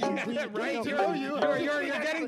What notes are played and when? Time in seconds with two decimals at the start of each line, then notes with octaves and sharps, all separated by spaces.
0.03 C#4
0.99 G4
1.42 D3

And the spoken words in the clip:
and we, right? You're, don't- you're, you're, you're getting